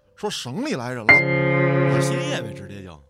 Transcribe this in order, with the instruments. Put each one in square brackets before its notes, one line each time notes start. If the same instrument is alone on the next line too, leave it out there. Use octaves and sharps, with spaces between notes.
[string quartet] C#3 F3 [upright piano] C7